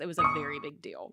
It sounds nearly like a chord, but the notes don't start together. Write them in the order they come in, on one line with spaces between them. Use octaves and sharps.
D#6 C#7 C#6